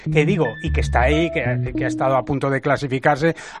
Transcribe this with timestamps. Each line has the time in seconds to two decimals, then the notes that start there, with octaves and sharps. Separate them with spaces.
0.06 D#3
0.45 A6
0.67 D2
0.82 C#2
1.13 E5
1.46 B2
1.75 D#4